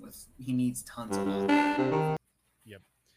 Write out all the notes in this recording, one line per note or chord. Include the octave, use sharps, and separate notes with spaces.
G2
G2
D4
C3
D#3